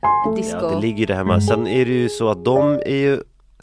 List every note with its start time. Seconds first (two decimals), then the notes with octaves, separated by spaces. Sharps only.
0.03 G#5 C6
0.25 A3
1.26 G2 G#3
1.48 G#4
2.56 D5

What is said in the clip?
disco. Ja det ligger ju där hemma, sen är det ju så att de är ju